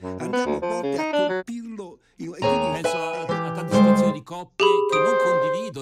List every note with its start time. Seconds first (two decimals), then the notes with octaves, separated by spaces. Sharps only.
0.02 F#2
0.19 B2
0.33 B3
0.46 D2
0.62 F3
0.82 C#3
0.98 D#4
1.13 D4
1.29 F#3
2.42 D#2 G#4 C#5 G#5 A#5
2.84 B4 E5 G#5
3.29 E3 G4
3.71 D2 G3 G#3 C5
4.60 G4 G#4 B5
4.92 C5 D#6 D7